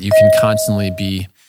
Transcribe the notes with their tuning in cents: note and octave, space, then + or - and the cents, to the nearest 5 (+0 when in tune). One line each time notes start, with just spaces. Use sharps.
D#5 +30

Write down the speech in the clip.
You can constantly be